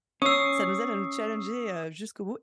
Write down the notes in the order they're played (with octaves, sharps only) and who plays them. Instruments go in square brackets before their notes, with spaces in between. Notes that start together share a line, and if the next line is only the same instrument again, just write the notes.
[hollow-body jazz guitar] C#4 [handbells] C#6 C7 [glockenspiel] D#6 E6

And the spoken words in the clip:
Ça nous aide à nous challenger euh, jusqu'au bout.